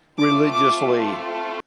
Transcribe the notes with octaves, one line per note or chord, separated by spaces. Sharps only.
A3 C4 F4 A4 D6
D6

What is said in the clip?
religiously.